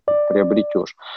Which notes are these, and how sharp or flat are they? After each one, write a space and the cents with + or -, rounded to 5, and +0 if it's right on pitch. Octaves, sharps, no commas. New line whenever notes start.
D5 +10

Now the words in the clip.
приобретешь,